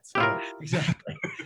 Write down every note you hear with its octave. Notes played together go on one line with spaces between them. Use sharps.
E4 F4 G4 A#4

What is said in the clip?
So, exactly.